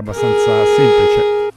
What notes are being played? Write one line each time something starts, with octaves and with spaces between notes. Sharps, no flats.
G#4 A#4